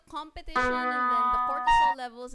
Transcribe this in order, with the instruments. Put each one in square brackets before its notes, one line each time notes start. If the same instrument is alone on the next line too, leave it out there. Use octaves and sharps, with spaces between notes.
[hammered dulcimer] B3
[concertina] A#5